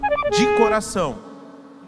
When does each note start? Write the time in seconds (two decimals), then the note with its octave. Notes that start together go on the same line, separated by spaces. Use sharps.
0.03 G#5
0.10 D5
0.17 D6
0.24 D5
0.31 G#4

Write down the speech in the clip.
de coração,